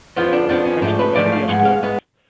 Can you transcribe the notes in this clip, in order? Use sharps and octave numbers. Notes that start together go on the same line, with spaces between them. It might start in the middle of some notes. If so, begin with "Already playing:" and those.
F2 F3 B3 F4
D4
F2 F3 B3 D4
C#4
G#2 F3 A3 D4
B4
G#2 F3 A3 D5
F5
G#2 G#3 B3 F#5
F5
G#3 B3